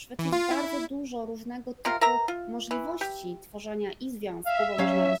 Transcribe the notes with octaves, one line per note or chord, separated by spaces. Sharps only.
E3
F4
E4
C3 F4 A#4
A#4 E5 A#5
F4
E3
G4
E5 F5
F#3 C#4 C#5 F5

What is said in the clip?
Szwecji jest bardzo dużo różnego typu możliwości tworzenia i związku, bo można być